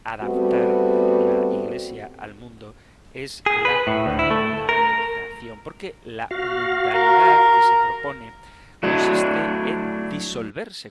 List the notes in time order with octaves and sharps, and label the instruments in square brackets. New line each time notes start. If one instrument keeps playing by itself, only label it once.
[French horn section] G3 A3 B3 C4 F#4
[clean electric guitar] G#4
B4
A2
D2
E4
A3
A#4
[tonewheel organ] F#4 F5
[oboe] A#4
[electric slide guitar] F#3 A3 D4 E4 F#4